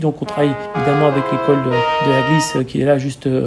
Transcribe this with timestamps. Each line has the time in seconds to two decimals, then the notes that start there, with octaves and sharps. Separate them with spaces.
0.26 G#3
0.74 G#4 F5 F#5 D6
1.11 E4 C5
1.72 A#4 D#5 A#5